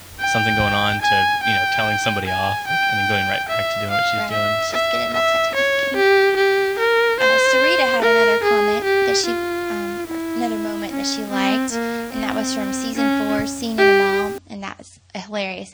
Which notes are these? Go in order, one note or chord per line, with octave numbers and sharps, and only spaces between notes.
G5
G#5
G5
G#5
G5
E5
F5
E5
E5
E5
C#5
G4
G4
A#4
C5
A#4
G#4
G4
F4
E4
C#4
C4
A#3
C4
C#4
G4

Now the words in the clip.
something going on to you know telling somebody off, like, and then going right back to doing what she's Right. doing. She's good at multitasking. Uh, Sarita had another comment that she, um, or another moment that she liked, and that was from season four, "Scene in a Mall," and that was a hilarious